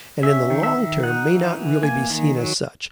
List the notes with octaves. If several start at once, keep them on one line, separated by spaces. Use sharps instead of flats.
C#4 E5
D#3
E5
D#3
D#4 F#5
E3
E3
A#3 G#5
D#3
F#3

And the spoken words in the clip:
and in the long term may not really be seen as such.